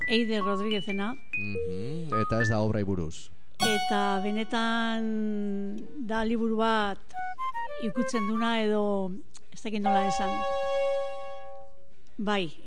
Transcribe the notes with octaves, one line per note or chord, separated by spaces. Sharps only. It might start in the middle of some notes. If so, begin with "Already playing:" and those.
B6
C#6
F#7
D7
D#7
A#4
D#6
A6
F#5 C#6
F#5
C6
A#5
D5
C5
C#6
D6
C#5 G5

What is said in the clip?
Eide Rodriguezena, mhm, eta ez da obrai buruz. eta benetan da liburu bat ikutzen duna edo ez dakit nola esan. Bai,